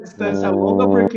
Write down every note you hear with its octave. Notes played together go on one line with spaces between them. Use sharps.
G2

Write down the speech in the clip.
distância longa porque